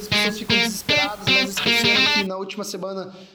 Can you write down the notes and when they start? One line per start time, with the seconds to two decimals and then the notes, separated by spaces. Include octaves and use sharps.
0.12 G#3
0.50 A#3
0.89 D4
1.28 C4
1.67 A#3
1.84 A#3
1.95 C4
2.06 D4